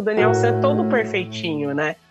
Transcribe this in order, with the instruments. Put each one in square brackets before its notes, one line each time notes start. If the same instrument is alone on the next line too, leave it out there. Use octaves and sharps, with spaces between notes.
[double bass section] A2 [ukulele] F#4 A#4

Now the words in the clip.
o Daniel San é todo perfeitinho, né?